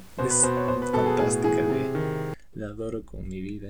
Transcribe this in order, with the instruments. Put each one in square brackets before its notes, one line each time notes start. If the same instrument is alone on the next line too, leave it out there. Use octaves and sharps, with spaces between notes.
[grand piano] B2 C5
B4
B2 C5
C#5
B2 C5
B4
B2 A4
G#4
A2 G#4
E3 G#4
C3
D#3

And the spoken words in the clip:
es fantástica, le, adoro con mi vida.